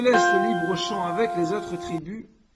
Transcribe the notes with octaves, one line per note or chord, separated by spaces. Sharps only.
F4 G5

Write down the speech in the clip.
laissent le libre champ avec les autres tribus,